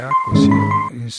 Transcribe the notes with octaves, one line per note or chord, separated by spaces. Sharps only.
C6
G#2 D#3 G#3 C#4
B5
C6